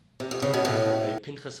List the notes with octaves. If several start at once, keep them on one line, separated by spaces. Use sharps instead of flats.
C3
F2
C#3
B2
A2